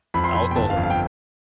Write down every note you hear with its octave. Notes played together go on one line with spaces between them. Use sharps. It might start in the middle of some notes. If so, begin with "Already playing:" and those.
F2 B5
C6
F2 B5
G5
G1 A5
F5
F2
F5
G5